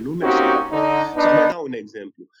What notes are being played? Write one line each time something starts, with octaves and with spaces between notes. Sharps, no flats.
A#3 C4 C#4 D#4 F#4 G4
D3 D#4
B3 D4 D#4